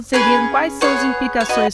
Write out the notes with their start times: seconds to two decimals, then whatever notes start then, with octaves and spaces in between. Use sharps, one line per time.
0.13 C#4 G#4 B4
0.81 B3 G#4 C#5
1.41 C#5
1.49 B3 F#4 D#5